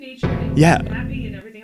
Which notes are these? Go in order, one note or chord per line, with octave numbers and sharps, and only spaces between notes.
D1 F2 B2 E3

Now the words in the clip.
natured and Yeah. happy and everything